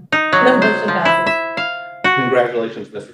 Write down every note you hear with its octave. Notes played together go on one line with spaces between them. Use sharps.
D#4
F#3
C5
F3
E4
E5
F5
F#4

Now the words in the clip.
The motion passes. Congratulations, Mr.